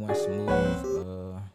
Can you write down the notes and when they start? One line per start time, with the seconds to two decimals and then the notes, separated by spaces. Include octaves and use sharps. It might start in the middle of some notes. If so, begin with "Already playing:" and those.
0.08 F#4 G#4 D5
0.48 C2 F3 A#3 B4 C#5 F#5
0.65 C4
0.84 G4